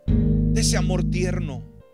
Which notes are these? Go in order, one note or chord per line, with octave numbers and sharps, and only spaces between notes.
G#1 G#2 G#3 A#3